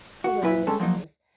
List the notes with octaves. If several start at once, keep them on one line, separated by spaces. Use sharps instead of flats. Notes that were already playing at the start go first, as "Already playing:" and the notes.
F#4
F#2 A#2 E4 B4 E5
G2 G#3 C#4 A4 A5
F3 F#3 A#3 D#4